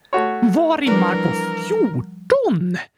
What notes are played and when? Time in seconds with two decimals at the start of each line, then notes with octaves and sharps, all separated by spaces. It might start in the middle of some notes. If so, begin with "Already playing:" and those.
0.13 A3 F#4 C#5
0.87 E3 F3 G3 D4 A#4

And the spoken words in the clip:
vad rimmar på 14?